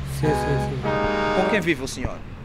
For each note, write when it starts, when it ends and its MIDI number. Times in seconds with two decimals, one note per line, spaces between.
0.24 0.67 47
0.24 0.67 56
0.24 0.67 80
0.84 1.61 55
0.84 1.61 56
0.84 1.61 58
0.84 1.61 63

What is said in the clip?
Sim, sim, sim. Com quem vive o senhor?